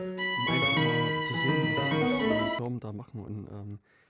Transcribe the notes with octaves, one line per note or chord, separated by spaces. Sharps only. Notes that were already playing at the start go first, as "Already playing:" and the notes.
Already playing: F#3
B5
E3 C#6
C#3
D#3 B5
E3 B5
D#3
D#3 B5
C#3
D#3 C#6
B3
C#4
A3 B5
D#4
E4